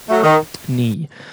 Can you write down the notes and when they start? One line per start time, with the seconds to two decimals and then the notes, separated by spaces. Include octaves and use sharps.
0.08 F#3 A3
0.23 D#3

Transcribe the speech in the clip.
nii,